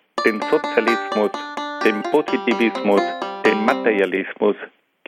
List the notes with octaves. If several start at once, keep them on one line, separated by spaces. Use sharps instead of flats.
D5
D4
D4
G4
D5
D4
D4
G4
F4
G3
G3
C4
F4
G3
G3
C4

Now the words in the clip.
den Sozialismus, den Positivismus, den Materialismus